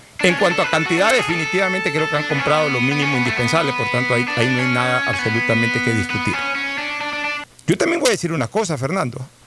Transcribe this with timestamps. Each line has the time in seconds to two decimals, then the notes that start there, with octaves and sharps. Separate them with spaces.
0.21 D4
0.29 C#4
0.40 D4
0.51 A4
0.64 B4
0.74 A4
0.86 F#4
0.97 D4
1.08 A4
1.19 G#4
1.29 A4
2.00 A4
2.15 D4
2.30 B3
2.38 C#4
2.47 B3
2.92 B3
3.02 C#4
3.15 B3
3.26 A3
3.37 B3
3.60 B3
4.28 D4
4.43 D4
4.59 C#4
5.14 C#4
5.19 B3
6.10 B3
6.33 C#4
6.55 C#4
6.78 D4
7.01 D4
7.13 D4
7.24 D4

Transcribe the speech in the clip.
En cuanto a cantidad, definitivamente creo que han comprado lo mínimo indispensable, por tanto ahí, ahí no hay nada absolutamente que discutir. Yo también voy a decir una cosa, Fernando,